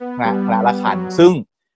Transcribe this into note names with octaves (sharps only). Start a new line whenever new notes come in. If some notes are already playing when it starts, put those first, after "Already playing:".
Already playing: B3
G3
F#3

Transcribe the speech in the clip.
คณะคณะละคัน ซึ่ง